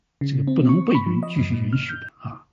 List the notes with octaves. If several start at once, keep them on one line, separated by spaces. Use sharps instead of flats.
C#3
C4
C#6
B5
F3
D#5
F#2
A#2
F6
G6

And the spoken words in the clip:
这个不能被允继续允许的啊！